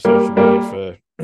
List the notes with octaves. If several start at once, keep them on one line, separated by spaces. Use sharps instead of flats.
G3 A#3
G3 A#3